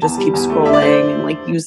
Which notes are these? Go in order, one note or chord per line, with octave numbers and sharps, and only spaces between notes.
E2 A5
G3
E2
A3
D4 E5
D5
D4 C5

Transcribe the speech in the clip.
just keep scrolling and like use